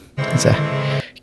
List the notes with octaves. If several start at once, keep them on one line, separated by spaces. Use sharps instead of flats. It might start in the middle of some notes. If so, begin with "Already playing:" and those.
A2 C#3 E3 G#3 C4 E4
D#3
D#3
D3
C#3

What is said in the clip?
säga,